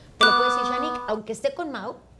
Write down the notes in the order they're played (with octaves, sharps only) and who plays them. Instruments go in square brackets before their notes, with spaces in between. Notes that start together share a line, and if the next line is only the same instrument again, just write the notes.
[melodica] B3 [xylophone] D6 F#6